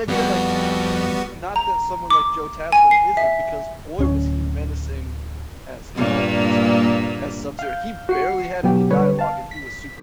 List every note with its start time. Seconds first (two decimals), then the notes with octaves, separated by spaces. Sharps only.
0.08 F2 G3 B3 F#4
1.56 A#5
2.10 D6
2.72 G#5
2.91 C7
3.17 E5
3.99 D1 C#4
5.96 G2 A#2 A#3
7.59 F5 G6
8.09 F#4 C7 C#7
8.63 B2 F#3 G4
8.90 D3 G3 B4 C#5
9.19 F5 A5
9.51 B6